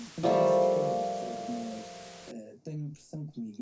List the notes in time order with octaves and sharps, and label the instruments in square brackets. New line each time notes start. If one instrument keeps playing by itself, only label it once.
[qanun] F3 G3 A3 A#3